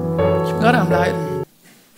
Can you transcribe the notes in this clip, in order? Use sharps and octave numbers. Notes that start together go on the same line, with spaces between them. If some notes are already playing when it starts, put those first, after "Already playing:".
Already playing: F#2 E3 B3
F#2 A4 C#5
E3 B3
F#2 A4 C#5
C#3 F#3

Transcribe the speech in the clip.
Ich bin gerade am Leiden.